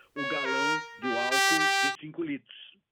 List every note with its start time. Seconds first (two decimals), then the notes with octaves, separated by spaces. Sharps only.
0.18 C#5
0.45 A#4
1.03 G4
1.31 G4
1.59 G4